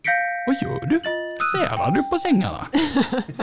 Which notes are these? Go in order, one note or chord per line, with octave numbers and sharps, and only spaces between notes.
F5 G6 A#6 B6 C#7 D7
F4 D#5 A6 F#7
D#6 E6 F#6 D#7
G5